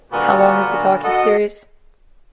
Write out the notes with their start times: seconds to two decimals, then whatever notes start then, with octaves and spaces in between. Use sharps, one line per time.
0.12 A#2 D3 G3 B3 F#4
1.03 F#4 A4 D#5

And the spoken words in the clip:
How long is the docu series?